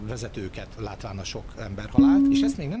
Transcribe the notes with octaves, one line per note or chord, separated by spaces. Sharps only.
C#4